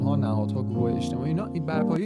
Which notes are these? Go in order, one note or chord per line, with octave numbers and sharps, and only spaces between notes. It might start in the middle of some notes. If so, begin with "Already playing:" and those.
Already playing: G#2 F3 G#3 C#4
F2 D3 F3 A#3
G3 A#3 D4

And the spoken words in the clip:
ها نهادها گروه اجتماعی اینا بر پایه